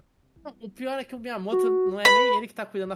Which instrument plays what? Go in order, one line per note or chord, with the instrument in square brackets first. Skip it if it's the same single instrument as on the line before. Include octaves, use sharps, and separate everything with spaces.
[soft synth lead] F#4
[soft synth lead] B4 [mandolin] B5